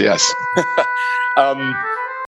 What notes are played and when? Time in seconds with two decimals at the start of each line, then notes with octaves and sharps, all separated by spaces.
0.12 C5
0.21 B4
1.59 F#4
1.71 G4
1.83 A4
1.96 B4
2.07 C5